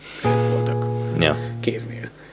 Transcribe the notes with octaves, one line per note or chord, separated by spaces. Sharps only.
A#2 G#4 B4 G#5